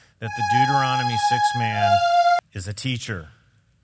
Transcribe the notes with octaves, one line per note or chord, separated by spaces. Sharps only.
G#5
F5